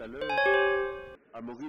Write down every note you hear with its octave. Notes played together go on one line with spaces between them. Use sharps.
C5
G#5
C#5
G4
C5